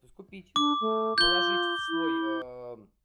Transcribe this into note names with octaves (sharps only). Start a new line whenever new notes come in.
D4 D6
A3
F4 G6 G7
E4